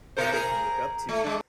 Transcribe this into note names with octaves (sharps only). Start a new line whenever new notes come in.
B2 A#4 C5
G#4 A#4
A3
G#3 D4